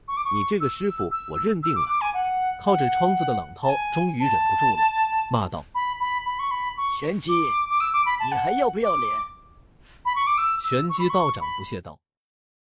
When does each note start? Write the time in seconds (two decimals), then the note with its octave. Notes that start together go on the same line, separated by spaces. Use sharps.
0.08 C#6
0.17 D6
0.25 C#6
0.61 E6
1.11 E6
1.63 E6
1.76 D6
1.89 D6
2.01 G#5
2.14 F#5
2.66 F#5
3.63 A5
3.69 G#5
4.20 A5
5.75 B5
6.00 B5
6.26 B5
6.39 C#6
6.51 B5
6.77 C#6
7.29 D6
7.70 D6
7.81 E6
7.93 D6
8.06 B5
8.20 A5
8.32 F#5
8.84 D6
10.05 B5
10.16 C#6
10.27 D6
10.38 E6
10.64 E6
10.90 C#6
10.99 B5
11.10 C#6
11.41 B5